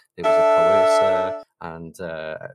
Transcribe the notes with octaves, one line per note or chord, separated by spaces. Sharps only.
D4 A4 E5